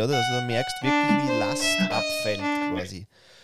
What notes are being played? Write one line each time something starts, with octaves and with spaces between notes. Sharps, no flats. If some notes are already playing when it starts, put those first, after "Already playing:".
F#5
F#5
D4
C5
E5
D#5
D4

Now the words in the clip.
oder? Also da merkst wirklich, wie Last abfällt quasi.